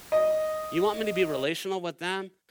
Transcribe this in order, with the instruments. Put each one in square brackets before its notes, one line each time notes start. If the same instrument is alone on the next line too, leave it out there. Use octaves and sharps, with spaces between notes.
[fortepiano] D#5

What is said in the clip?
You want me to be relational with them?